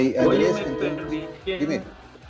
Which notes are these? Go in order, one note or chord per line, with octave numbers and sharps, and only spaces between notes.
D3 D#4 E4 B4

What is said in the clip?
Andrés, me perdí quién,